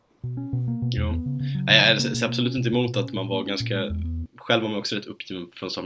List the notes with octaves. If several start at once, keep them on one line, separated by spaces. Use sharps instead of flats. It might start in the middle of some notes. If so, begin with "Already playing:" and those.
B2
C#4
B2
A#3
B2
E2
B3
C#3
C#3
F#3
C#3
C#3
A#3
B2
A#3
C#4
B2
B2
A#2
C#4
A#2
A#3
C#4
A#2
G#3
E2
B3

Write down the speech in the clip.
Jo. Nej, jag ser absolut inte emot att man var ganska Själv var man också rätt uppgiven från start.